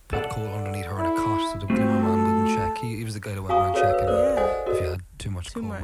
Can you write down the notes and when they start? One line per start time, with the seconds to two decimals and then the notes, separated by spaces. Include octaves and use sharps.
0.13 A4 D5 F#5
0.98 E4
1.70 A3 C4 F4 F#4
2.01 A4
3.49 F#4 F5 G#5 A#5 C#6 D#6
3.74 F#4 A4 B4 C#5 F5
3.90 B4 E6
4.07 A4 A#4 C5 D5
4.37 A4 C5 D#5 F#5 G#5
4.66 F#4 A4 A#4 D#5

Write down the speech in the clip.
put coal underneath her in a cot, so the glimmer man wouldn't check. He, he was the guy that went around checking Yeah. if you had too much Too coal much.